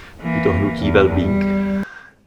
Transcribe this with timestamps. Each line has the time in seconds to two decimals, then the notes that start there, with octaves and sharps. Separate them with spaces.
0.21 E3 A#3
0.79 E2
1.19 G3